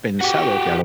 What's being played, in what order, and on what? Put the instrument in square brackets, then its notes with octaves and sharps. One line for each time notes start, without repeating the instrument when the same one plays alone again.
[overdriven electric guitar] F#4 G4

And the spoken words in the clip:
pensado que a lo